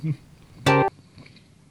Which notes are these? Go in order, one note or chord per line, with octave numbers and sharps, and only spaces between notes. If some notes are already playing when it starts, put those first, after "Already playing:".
C#3 G4 A#4 C5 D5 A5